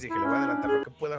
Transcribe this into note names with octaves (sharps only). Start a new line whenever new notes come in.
E4
C#4
D4
G#4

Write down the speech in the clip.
Dije, le voy a adelantar lo que pueda.